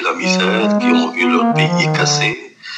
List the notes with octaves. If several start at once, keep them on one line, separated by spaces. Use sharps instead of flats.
F#3
F#3
G#3
B3
B3
A#3
D#3
F3
D#3
D3